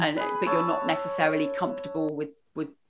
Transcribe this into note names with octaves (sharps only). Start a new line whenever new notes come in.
G#4 B4
C#5 E5 A5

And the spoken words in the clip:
and but you're not necessarily comfortable with with